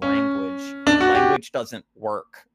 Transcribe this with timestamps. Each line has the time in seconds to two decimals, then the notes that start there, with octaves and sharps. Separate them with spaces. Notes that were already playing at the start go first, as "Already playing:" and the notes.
0.02 C#4
0.87 D4
1.01 F#4
1.15 G4